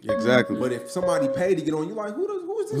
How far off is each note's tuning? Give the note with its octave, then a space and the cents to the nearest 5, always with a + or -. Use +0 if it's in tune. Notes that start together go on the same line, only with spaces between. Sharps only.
C#5 +0
C#5 -40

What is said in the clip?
exactly. But if somebody paid to get on, you're like who does who is this?